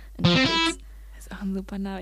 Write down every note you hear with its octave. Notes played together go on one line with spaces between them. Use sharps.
F3
C4
E4